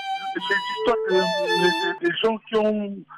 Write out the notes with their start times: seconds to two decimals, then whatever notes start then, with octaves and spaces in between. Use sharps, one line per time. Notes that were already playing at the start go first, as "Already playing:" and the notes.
Already playing: G5
0.41 B5
0.77 A4
1.11 D5 A5
1.23 E5
1.34 D5
1.46 A4 A5
1.57 G4
1.69 E4
1.80 G4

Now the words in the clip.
Les histoires des gens qui ont,